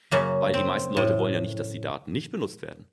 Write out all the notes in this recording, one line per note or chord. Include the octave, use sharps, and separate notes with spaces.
F#2 C#3 A#3
C4
A2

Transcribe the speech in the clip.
weil die meisten Leute wollen ja nicht, dass die Daten nicht benutzt werden.